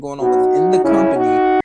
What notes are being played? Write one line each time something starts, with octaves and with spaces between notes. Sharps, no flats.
B2 F#3 D#4 F#4
C#3 F#3 C#4 E4
D#4 F#4